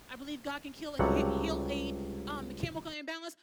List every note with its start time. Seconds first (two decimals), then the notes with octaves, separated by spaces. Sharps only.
0.99 C#2 C3 F#3 G3 A4 F#5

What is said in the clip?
I believe God can kill, heal a um, chemical imbalance.